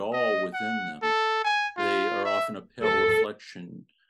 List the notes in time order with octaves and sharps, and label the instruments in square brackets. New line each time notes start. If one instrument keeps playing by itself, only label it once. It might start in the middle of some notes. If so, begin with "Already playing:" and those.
[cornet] D#5
F#5
A4
G#5
F4
E5
[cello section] A4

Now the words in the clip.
all within them, they are often a pale reflection